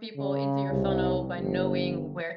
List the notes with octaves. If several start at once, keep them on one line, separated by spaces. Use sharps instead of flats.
C#3
C2
G1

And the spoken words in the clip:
people into your funnel by knowing where